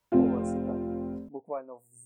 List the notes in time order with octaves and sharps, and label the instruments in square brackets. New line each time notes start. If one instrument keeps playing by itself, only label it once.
[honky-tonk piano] F1 C4 F4